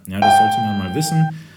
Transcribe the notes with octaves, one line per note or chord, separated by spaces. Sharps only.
G5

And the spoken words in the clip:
Ja, das sollte man mal wissen.